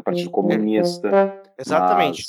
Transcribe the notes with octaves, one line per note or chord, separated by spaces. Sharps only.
F3
F3
F3
G3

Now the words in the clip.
Partido Comunista. É, exatamente.